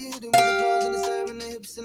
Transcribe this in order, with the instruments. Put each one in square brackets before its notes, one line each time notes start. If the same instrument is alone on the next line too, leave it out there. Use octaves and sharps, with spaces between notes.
[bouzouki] G4 F5